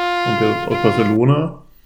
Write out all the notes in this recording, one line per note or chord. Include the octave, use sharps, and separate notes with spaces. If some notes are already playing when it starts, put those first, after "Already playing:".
Already playing: F4
F4